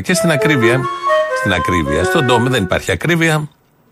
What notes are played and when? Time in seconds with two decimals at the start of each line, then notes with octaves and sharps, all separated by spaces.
0.14 E5
0.39 A4
0.61 F4
0.83 C#6
1.08 D#5
1.29 C5
1.56 C6
1.85 C#5
2.01 F#4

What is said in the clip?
Και στην ακρίβεια, στην ακρίβεια, στον τομέα δεν υπάρχει ακρίβεια.